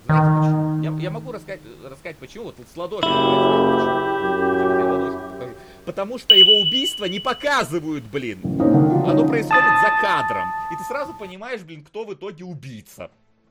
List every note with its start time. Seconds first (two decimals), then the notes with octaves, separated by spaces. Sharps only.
0.09 D#3
3.03 F#1 E4 G4
4.21 F#2
6.30 F#7
8.43 A1 F#2
8.60 A#3 C4 C#4 D#4
8.74 D3 D#3
8.91 F3 F#3 F4
9.07 D#3 C#4 D#4
9.51 A5 D#6 A6